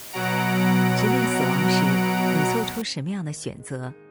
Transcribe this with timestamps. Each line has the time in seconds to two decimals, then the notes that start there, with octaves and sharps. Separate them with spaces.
0.12 B2 F#3 F#5 A#5 D7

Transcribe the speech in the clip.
直面死亡时，你做出什么样的选择，